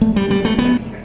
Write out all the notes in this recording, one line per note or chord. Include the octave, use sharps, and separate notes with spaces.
A3
G3
G3
A3
B3